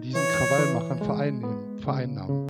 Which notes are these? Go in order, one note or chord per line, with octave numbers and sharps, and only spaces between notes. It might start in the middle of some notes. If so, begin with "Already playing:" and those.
Already playing: D#4
E3 C#5
E3
G#3
B3
C#3
C#3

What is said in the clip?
diesen Krawallmachern vereinnehmen, vereinnahmen.